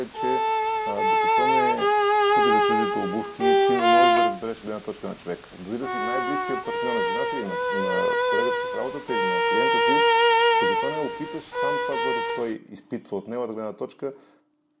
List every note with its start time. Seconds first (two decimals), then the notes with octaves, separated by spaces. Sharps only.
0.16 A4
0.97 A4
1.79 G#4
3.41 G4
3.81 F4
5.84 F#4
6.66 A#4
7.48 B4
9.10 A#4
11.54 B4
11.94 A#4